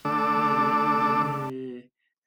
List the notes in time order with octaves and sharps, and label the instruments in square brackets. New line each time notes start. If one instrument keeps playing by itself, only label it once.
[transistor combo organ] D3 A3 D4 A4 D6 E6